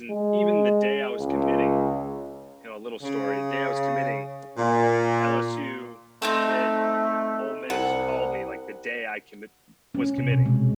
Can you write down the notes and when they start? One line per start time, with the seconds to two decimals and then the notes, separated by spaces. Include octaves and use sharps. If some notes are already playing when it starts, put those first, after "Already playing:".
0.10 G#3
1.20 C#2
3.03 C#3
4.58 A#2
6.22 A3 C4 D#4 G6
7.70 C2 F#5
9.95 C#4
10.18 C3
10.32 B2
10.45 G#3